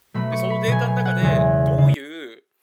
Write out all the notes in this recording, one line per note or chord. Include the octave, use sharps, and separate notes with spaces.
B2 F#3 A3 B5
C#6
B5
B2 F#3 A3 G#5
G#5
F#5
E2 C#3 E3 G#3 G#5
C#3